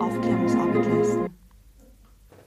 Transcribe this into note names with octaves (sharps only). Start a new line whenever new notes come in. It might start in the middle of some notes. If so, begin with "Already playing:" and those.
Already playing: A#2 G#3 C4 F4 G#4
G#4